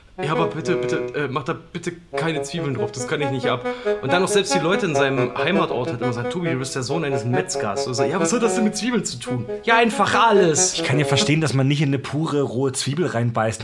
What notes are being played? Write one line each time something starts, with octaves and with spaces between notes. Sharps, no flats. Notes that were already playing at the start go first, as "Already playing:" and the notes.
F#3
B3
G#3
B2
C#3
C#3
E3
G#3
B3
C#4
B3
B3
G#3
C#4
G#3
C#4
B3
C#3
B2
C#3
E3
C#3
E3
B3
B3
E3
C#3
C#3
F#3
C#3
C#3
C#3
E3
F#3
B3
G#3
B3
C#4
B3
G#3
F#3
E3
B2
C#3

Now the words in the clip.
ja, aber bitte, bitte, äh, mach da bitte keine Zwiebeln drauf, das kann ich nicht ab. Und dann auch selbst die Leute in seinem Heimatort halt immer sagen, Tobi, du bist der Sohn eines Metzgers. Also, ja, was hat das denn mit Zwiebeln zu tun? Ja, einfach alles. Ich kann ja verstehen, dass man nicht in eine pure rohe Zwiebel reinbeißt.